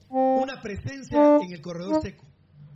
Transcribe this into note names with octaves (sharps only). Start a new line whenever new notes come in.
C4
D4
D#4